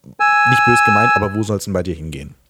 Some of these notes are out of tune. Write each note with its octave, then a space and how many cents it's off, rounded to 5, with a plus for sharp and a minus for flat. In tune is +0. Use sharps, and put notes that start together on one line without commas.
G#5 +0 E6 +0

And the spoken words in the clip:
nicht bös gemeint, aber wo soll es denn bei dir hingehen?